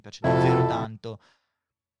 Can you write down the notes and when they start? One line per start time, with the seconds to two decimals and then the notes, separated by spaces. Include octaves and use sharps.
0.24 F2 C3 E4 F#4 A4